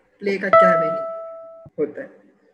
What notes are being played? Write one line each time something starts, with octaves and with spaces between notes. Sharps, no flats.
E5